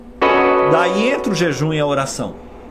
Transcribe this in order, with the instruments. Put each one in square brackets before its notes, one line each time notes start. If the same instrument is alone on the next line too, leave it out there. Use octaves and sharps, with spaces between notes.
[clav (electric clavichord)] C#4 F#4 A4 B4 D#5